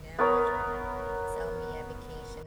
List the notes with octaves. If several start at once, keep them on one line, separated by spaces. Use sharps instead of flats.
B3 A#4 C#5 A#5